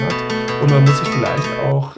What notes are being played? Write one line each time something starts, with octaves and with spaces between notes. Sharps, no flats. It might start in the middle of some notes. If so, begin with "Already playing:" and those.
Already playing: A3
B2
A3
B2
A3
B2 E5
A3
D#5
B2
D#5
A3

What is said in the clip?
hat. Und man muss sich vielleicht auch